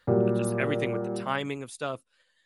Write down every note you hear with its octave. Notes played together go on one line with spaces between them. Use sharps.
A#2 F#3 G3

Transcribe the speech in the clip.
uh, just everything with the timing of stuff.